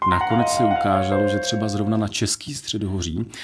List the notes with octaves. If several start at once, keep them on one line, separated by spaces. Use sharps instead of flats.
C6
A#5
F#5
F5
D#5
F5
F#5
F5
C#5
C5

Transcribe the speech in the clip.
Nakonec se ukázalo, že třeba zrovna na český středohoří